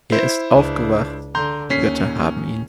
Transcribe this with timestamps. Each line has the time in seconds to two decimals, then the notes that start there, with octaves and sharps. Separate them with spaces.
0.12 E4 C5
0.53 C#2 D4
1.35 D3 A#5 C6 G6
1.70 D#2 C#4 B6 C7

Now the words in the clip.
er ist aufgewacht, die Götter haben ihn